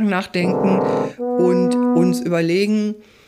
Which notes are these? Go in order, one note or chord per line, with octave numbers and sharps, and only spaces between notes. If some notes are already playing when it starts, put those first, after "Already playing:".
B2 D3 E3 G#3 C4 A#4
B3